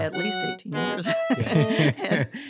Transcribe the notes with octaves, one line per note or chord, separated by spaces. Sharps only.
F#3 F#5
B2 G#3
E5
A3 D#5